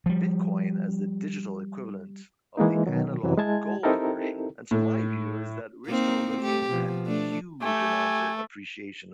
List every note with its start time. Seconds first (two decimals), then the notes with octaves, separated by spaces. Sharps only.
0.06 F3 G3
2.57 E3 G#3 A#3 D#4
2.87 B2 D#3 F#3
3.23 F#2 C3 E3 F#3
3.38 G#3 E4 A5 G#6
3.83 C4 D#4 E4 G4 A4 A#4
4.71 A2
5.87 A#3 C4 D#4
6.40 A3 G4
6.70 B2 F3
7.07 A3 D4
7.62 A3 G4 G5 G#5